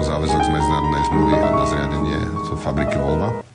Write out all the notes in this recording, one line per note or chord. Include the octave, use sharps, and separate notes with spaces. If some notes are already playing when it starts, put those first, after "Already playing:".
Already playing: B2 G3 A#3 B4 D#5
G#2 D#3 G#3 G#5
G5
A#5
B5
A#5
A#5
G2 D#3 G#3 A#5
A#5
D#5
E5
C#6
E2 D#3 G#3
C#6
A#2 G#3 E5
D#5
B4
A#4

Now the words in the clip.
záväzok z medzinárodnej zmluvy na zriadenie fabriky Volva.